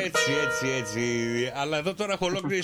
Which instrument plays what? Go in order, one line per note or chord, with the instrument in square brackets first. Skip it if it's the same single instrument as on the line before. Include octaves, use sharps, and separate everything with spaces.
[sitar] A#4 B4 D#5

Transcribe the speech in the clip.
Έτσι, έτσι, έτσι. Αλλά εδώ τώρα έχω ολόκληρη